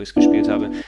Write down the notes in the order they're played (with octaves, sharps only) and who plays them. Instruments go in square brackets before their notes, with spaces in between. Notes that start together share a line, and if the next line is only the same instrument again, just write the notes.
[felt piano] B3 D4 E4